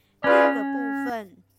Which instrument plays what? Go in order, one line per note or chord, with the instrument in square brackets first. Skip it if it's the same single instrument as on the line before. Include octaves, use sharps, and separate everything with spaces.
[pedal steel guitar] C#4 [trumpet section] F4 G#4 B4 D5